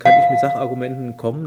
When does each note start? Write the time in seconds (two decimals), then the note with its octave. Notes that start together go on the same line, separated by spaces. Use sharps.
0.05 F5